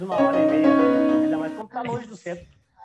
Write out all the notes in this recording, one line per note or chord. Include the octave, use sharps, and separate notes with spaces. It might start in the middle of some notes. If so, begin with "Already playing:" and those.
D#5
C#4 C#5
D#4 D#5
D#4 D#5
C#4 C#5
B3 B4
D#4
D#4